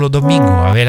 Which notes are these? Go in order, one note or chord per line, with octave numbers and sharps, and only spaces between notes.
B3 C#4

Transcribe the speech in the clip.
los domingos a ver